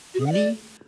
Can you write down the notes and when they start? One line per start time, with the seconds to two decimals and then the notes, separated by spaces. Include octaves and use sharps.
0.14 F#4
0.20 G#4
0.26 F#5
0.32 D5